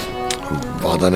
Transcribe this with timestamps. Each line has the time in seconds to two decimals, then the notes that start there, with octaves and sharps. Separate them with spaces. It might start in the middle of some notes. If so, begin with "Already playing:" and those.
Already playing: F#4
0.10 B3
0.38 C#4
0.58 B3
0.79 F#3